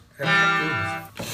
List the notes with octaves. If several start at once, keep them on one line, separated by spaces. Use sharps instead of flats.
E3 G3